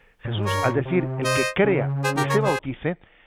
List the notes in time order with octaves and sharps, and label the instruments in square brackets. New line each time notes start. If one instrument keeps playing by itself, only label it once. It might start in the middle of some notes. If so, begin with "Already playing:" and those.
[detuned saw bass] A#2
G#2
[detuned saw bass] G2 [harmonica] A#4 C#5
[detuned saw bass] A#2
C3
[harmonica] C5 D#5
[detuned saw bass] C#3
[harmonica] G#4 C5
G4 A#4
A#4 C#5
G#4 C5